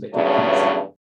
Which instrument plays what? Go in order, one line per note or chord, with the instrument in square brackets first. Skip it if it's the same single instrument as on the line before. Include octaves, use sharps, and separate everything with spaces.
[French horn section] E2 G2 C#3 F#3 A3